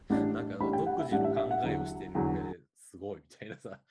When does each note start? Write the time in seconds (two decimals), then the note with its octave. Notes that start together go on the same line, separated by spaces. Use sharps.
0.10 A1 A2 G3 D4
0.60 A1 A2 G3 D4 B5
0.73 G5
0.86 F#5
0.99 E5
1.11 A1 A2 G3 D4 F#5
1.24 E5
1.37 E5
1.51 F#5
1.63 E2 D3 F#3
2.15 E2 D3 F#3